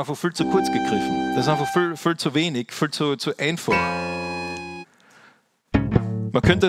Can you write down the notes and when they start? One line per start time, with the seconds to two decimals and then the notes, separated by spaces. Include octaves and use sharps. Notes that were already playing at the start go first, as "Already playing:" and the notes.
0.39 C2 G5
3.71 F2 F3 C#4 G#5 B5 C#7 E7
5.74 B1 G#2 C#3 C#4
5.92 A2 F#3 A3
6.43 F2 G#2